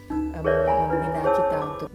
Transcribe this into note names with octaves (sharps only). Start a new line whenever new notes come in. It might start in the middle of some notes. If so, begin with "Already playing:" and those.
D#4
G#4 A#4 B4 C#5 D5 E5
G#5 A#5 B5
E4 B4
G#4 C5 C#5 A5 E6
B5 D6